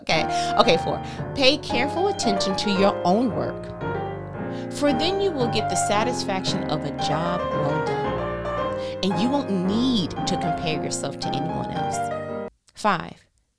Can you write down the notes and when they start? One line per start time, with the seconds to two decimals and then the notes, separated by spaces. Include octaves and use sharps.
0.11 D#2 D#3 A#3 F4 G5
0.29 F5
0.46 F5
0.63 F1 D#2 D#3 G5
1.16 G#1 G2 D3
1.70 G2 F3 G#3 D#4 G#5
1.96 G5
2.14 G5
2.23 G#1 G2 D#3 G3 D4 F5
2.36 D5
2.50 G#5
2.64 A#4
2.75 G#2 G3 D4 F4 C5
3.29 A#1 G#2 F3 G#3 D#4
3.81 G1 G2 F3 A#4
3.95 G4
4.34 A#2 F3 G#3 C4
4.87 G#1 G2 D#3 G#3 D#4 G5
5.40 G1 G2 D3 G3 G5
5.58 F5
5.70 G5
5.75 F5
5.93 F2 C3 F3 G#3 G#5
6.46 D#2 D3 G3 C4 D#4
6.99 D#2 D3 G3 C4 G5
7.12 D#5
7.26 D5
7.39 C5
7.51 F1 F2 D#3 G3 D4 C5
7.69 A#4
7.87 G#4
8.04 A#1 G#2 F3 C5
8.18 D5
8.45 D5
8.57 G2 D#3 G3 C5
9.10 G#2 F3 C4 D#4 G#5
9.64 G#1 G#2 F3 A#3
10.16 G1 F2 D#3 G#3 G5
10.30 G5
10.43 F5
10.56 F5
10.69 A#2 F3 C4
11.22 C2 C3 F3 G#3 D#4 G5
11.49 G#5
11.74 G2 D3 G3 A#3 G5
11.93 F5
12.11 D#5
12.28 G3 A#3